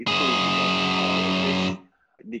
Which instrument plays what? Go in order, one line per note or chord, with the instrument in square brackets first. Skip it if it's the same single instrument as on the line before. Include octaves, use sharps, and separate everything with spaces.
[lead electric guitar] F#2 G#4